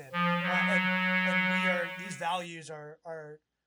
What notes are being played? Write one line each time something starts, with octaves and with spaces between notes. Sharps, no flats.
F3
F#3